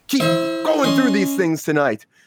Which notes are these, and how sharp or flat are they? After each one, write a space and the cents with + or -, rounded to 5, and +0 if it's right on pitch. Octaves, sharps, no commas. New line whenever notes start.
E4 +0 C5 +20 E5 -45
C#4 +0 D#5 +0 C6 +10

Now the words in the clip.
Keep going through these things tonight.